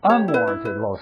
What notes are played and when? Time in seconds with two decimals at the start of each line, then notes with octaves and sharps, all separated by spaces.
0.09 G4 C#5
0.28 E4
0.34 B4
0.47 E4
0.65 B4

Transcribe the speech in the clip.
unwarranted low